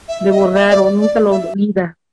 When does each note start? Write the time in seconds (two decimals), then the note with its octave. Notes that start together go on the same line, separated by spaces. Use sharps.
0.08 E5
0.31 D#5
0.39 E5
0.54 E5
0.70 D5
1.01 D5
1.31 E5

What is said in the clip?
de borrar o nunca lo olvida